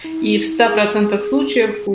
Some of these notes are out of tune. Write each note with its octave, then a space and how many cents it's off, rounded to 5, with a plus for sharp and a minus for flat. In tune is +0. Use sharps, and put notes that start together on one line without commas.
E4 -40
G#4 +0